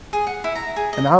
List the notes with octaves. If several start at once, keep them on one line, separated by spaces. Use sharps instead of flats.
G#4
F#5
E4
A#5
G#4
D#5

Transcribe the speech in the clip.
And I